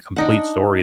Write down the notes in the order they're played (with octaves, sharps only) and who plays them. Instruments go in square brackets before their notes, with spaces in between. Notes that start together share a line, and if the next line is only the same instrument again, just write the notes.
[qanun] D4 D#4 F#5